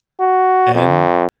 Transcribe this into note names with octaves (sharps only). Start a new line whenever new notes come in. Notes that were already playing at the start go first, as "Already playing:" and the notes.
F#4
F2